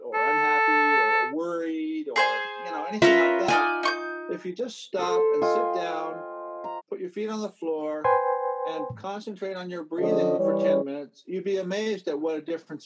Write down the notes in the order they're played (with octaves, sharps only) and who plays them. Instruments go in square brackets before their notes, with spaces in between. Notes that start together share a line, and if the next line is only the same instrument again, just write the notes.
[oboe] A4
[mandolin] G#4 C5 G#5
[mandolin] C#4 A#4 B4 [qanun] F4 E5
[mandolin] D#4 D5 F6 [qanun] G#5
[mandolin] D#4 C#6 G6
[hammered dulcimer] A4 C5
F4 D#5 G5 G#5
A#5
[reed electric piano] B4 C5 G5 G#5 C6
[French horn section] D3 F3 C#4 A4 D#5
E3 G3 C#5